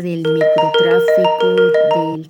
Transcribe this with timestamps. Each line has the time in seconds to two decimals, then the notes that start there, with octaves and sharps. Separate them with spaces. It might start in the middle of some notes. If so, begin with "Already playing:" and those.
0.25 A#4
0.41 D#5
0.58 A#5
0.74 A#4
0.91 A#4
1.08 D#5
1.25 A#5
1.41 A#4
1.58 A#4
1.74 D#5
1.91 A#5